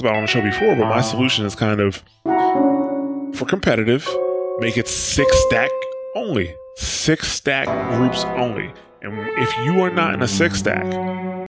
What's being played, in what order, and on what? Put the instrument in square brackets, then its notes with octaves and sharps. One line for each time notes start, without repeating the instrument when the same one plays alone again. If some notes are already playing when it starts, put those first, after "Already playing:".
[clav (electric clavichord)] E5
F#4
G5
A2
[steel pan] E4 F#4 F#5 A#5
C#4 D4
[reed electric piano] F#4 C5 C#5 C#6
[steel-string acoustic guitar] C5
[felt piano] A1 [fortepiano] B2 [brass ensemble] F3 G#3 B3 [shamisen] E4
[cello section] A4
G2
F#3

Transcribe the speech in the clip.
about on the show before, but my solution is kind of for competitive, make it six stack only six stack groups only. And if you are not in a six stack,